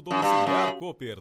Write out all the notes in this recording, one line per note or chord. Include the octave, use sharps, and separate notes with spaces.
F#2
G2
F#2